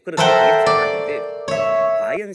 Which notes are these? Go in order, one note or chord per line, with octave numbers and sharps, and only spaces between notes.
A4 A#4 C5 E5 F#5 G5
D5
C#5 E5